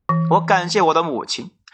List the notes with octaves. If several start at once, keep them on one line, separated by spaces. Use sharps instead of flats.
E3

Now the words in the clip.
我感谢我的母亲，